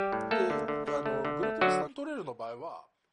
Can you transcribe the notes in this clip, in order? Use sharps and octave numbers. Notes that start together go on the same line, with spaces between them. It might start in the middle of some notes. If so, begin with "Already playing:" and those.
Already playing: G3 G4
A2
A3 A#3 A4
D3
D3
D3
A3
D3
A3
D3 F#3 F#4